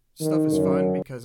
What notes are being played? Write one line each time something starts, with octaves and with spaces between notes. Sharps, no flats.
D#3
F#2